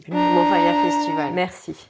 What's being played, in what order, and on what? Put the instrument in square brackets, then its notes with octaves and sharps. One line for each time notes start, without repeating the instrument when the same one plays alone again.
[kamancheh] D4 A#5